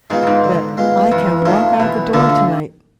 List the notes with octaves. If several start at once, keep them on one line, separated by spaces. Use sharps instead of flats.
G#2 G#3 B3 F4
F2
G#2
D3
G#3 B3 F4
F2 E3
G#2 A3 D4 F4
B2 E3
D3 A3 D4 F4